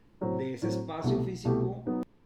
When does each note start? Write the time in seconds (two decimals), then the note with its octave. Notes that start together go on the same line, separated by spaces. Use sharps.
0.21 A2 F#3 C4
0.62 A2 F#3 C4
1.04 C2 B2 A3 E4 G4
1.45 C2 B2 A3 E4 G4
1.86 F#3 B3 D#4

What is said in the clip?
de ese espacio físico,